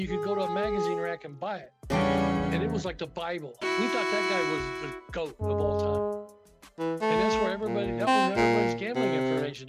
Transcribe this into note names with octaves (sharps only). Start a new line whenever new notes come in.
G#4
E2 C#3 E3 G3 A3 C#4 D4 G5
E4 F#4
F#2 G#3
E3
A3
A#2
C4
A#2
C3